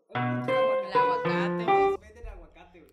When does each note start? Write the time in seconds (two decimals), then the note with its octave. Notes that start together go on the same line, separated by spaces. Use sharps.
0.15 B2
0.48 C5
0.95 B4
1.25 F3
1.68 G4